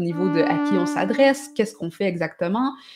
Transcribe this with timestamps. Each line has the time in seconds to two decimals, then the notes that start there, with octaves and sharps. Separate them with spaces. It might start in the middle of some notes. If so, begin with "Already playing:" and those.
0.14 D4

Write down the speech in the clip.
niveau de à qui on s'adresse, qu'est-ce qu'on fait exactement,